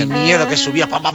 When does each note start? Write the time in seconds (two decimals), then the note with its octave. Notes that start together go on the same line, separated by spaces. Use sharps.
0.11 B3
0.48 C#4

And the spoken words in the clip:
gente. miedo, que subía pam, pam,